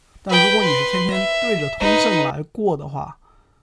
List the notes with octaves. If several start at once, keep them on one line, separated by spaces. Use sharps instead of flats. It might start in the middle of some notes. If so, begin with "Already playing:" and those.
B4 G5
B4 C6
E5
D#4 B4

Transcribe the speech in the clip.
但如果你是天天对着通胜来过的话，